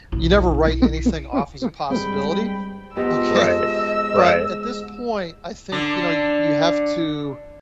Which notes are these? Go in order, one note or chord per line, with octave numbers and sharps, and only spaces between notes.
B1 E4
G2 G3 G#3 C4 G5 B5
G#2 F3 B3 G4 A4 D#5 E6
D3 D4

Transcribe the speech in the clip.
you never write anything off as a possibility. Okay. Right. But Right. at this point, I think you know you, you have to